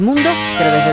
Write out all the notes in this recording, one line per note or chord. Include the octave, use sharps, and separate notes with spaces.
G#2
F5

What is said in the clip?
mundo, pero desde